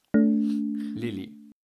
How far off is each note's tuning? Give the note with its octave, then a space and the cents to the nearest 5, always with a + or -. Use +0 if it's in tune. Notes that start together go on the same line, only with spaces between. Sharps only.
A3 +0 D4 -30